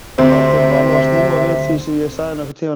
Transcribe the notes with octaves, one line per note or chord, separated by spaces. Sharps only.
D2 C3 C4 E5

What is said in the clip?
þá ætlum ég nú bara alveg að snúa við því sem ég sagði nokkuð tíma